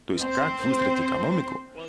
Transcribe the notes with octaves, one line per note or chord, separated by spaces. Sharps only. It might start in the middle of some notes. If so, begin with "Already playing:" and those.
C4 C5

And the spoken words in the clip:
То есть, как выстроить экономику